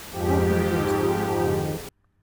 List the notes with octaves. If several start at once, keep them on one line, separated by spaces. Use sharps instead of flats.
F2 G#2 F3 G4